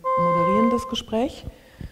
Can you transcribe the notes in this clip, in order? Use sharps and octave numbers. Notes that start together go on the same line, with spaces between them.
C5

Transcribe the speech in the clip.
moderieren, das Gespräch.